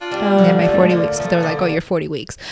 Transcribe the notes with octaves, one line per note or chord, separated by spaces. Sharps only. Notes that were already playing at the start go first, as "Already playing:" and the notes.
Already playing: D4 F4
G3
D3
F3 A3
D3 A#3
F3 A3
D3